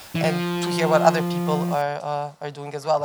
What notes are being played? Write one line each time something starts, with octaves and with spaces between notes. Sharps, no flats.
E3
F3